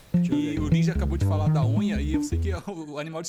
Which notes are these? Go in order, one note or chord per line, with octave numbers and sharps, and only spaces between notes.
F3
D4
E1
E3
C#2
G2
D#3
A2
G#3
C#2
D4
E2